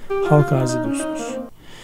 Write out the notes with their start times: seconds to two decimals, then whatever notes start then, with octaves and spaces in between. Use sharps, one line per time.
0.10 G4
0.25 F4
0.39 F4
0.55 D#4
0.69 D#4
0.84 C#4
0.99 D#4
1.19 A#3
1.28 C4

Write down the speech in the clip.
halka arz ediyorsunuz.